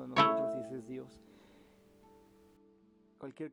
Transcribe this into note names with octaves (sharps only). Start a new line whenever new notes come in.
A3 E4 C#5